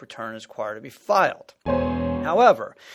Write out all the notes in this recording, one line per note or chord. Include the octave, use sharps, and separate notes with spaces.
E2 B2 C5 C#5 G#5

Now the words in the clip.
return is required to be filed. However,